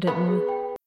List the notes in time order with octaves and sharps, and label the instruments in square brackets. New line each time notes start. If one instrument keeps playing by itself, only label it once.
[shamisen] B3 [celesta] B5
[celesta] G#4
G5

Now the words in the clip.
den måde.